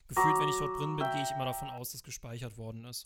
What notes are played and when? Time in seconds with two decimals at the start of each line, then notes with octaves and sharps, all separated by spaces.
0.16 F#3 A#5 D6
1.01 E5 G5